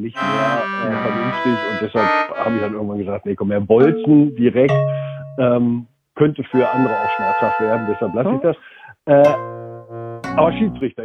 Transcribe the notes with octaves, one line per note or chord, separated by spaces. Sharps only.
C#3 C4 E5 G6
G3 G4
B2 G3
E4 B4
D4 D#4 A4 A#4 D#5
C#4
A#3 A4
C#3 D#5 C#6 A#6 E7
A4 B4 F5 A5
A#2 C5
A#2
B1 C#4 F#4